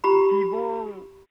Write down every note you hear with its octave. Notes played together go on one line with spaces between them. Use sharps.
F4 G4 A#5 B5